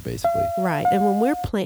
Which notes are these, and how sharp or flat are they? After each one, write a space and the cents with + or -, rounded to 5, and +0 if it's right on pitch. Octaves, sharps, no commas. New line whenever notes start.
F5 -45
F5 +45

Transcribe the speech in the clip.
basically Right. And when we're pla-